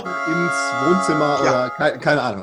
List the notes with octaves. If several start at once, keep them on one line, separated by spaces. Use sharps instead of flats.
C#4 G#4 E5 F5